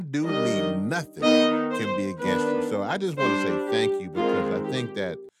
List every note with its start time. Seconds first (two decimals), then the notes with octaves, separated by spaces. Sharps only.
0.25 D#3 G3 D4 D#5
1.22 D#3 B3 D#4 D#5
1.72 C5
2.20 D#3 B3 D4 B4
3.18 G3 D4 C5
3.67 G4
4.16 D#3 G#3 C4 F4
4.64 G4